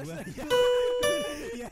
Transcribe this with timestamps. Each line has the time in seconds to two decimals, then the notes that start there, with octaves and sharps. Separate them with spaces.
0.51 B4
1.03 D5